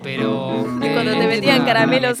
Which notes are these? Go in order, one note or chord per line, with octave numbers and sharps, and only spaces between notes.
B1
B2 A3 E4
B1
B2 A3 E4
B2
A3 C#4
B2
A3 C#4
C#2
C#3 E3 B3
C#2
C#3 E3 B3